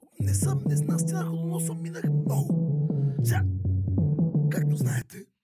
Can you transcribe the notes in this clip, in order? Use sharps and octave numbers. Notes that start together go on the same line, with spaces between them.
G2
C#3
D3
E3
D3
C#3
E3
C#3
D3
D3
C#3
A#2
G2
F#2
F#2
F#2
E3
D3
E3
D3
D3
B2